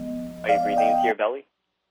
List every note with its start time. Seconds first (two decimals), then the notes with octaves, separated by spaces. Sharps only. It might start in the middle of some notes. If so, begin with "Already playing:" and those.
Already playing: F3 G#3 B3 D#5
0.49 D5 F5
0.76 D#5 G5